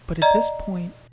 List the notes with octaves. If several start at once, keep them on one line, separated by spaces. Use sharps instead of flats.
D5 D#5 A#5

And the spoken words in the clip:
But at this point,